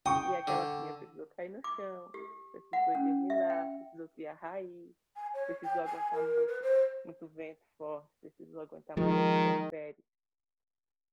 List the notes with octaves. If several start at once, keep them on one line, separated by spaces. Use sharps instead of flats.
G5 C#6 D#6
D3
D6
G4
F#5
C#4
E5
G5
G#5
C#5
G5
G#5
A#4
B4
C5
D#3 F3 G#3